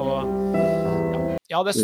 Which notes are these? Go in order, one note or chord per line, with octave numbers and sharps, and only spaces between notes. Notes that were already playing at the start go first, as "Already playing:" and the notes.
Already playing: C2 C4
G3
E3 E5
E2
C4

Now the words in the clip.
og ja, ja det mm.